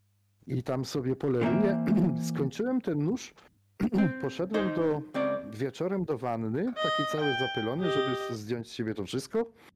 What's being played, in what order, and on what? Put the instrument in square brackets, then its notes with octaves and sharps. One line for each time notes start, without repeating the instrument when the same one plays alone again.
[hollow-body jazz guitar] D3 E3 A#3 C4 E5
C4
D#4 C5
C#2 C4 D5
[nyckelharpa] D#5
G5
G4 D#5